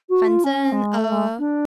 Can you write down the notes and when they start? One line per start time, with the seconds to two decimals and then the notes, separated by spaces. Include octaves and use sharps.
0.09 F#4
0.27 F4
0.44 C#4
0.72 G#3
0.98 A3
1.11 G#3
1.39 D4